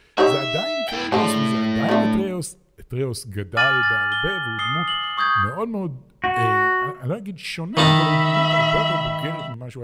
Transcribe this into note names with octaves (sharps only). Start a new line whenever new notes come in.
D#4 G4 C#5 E5
E4 G5
A2 G#3 D4
D3 A3
G#5 D6 F6 A6 D#7 F#7
A6
G7
D#6 C7 G7
F#7
C#6 D#6 G6 G#6
F#4
D#3 D#4 E5 A5 B5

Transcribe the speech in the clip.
זה עדיין קרייטוס וזה עדיין אטריוס, אטריוס גדל בהרבה והוא דמות מאוד מאוד, אה, אני לא אגיד שונה, אבל הוא דמות הרבה יותר בוגרת ממה שהוא